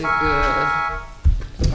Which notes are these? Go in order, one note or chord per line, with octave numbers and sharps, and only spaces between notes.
A#4 E5 G#5 C#6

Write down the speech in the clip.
Ik, uh, Oké.